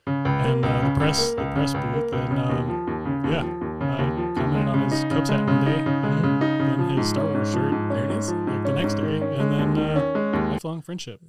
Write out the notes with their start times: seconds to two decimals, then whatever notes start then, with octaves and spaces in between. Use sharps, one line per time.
0.07 C#3
0.25 C#2
0.45 A#3
0.63 C#2
0.82 C#3
1.00 C#2
1.18 A#3
1.38 C#2
1.56 C#3
1.74 C#2
1.94 A#3
2.12 C#2
2.31 C#3
2.49 D#2
2.68 F3
2.87 D#2
3.05 C#3
3.24 D#2
3.42 F3
3.61 D#2
3.81 C#3
3.99 D#2
4.17 F3
4.36 D#2
4.55 G#3
4.74 C#3
4.92 D#4
5.11 C#3
5.29 G#3
5.47 C#3
5.66 D#4
5.86 C#3
6.04 G#3
6.23 C#3
6.41 D#4
6.59 C#3
6.78 F3
6.97 G#2
7.16 C#4
7.35 G#2
7.54 F3
7.72 G#2
7.90 C#4
8.10 G#2
8.28 F3
8.47 G#2
8.65 C#4
8.84 G#2
9.03 D#3
9.21 C#4
9.40 G#3
9.59 D#2
9.78 D#3
9.96 C#4
10.15 G#3
10.33 D#2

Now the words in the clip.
and uh, the press the press booth, and um, yeah, I commented on his Cubs hat one day, and then his Star Wars shirt There it is. like the next day, and then uh, lifelong friendship.